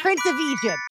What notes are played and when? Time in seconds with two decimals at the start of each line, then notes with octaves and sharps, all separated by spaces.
0.17 B5 D6 F#6 B6 D7
0.48 C#7
0.58 B6
0.68 A6 C#7